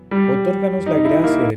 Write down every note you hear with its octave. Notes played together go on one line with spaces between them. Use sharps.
G3
D#4
E4
A#3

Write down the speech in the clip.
Otórganos la gracia de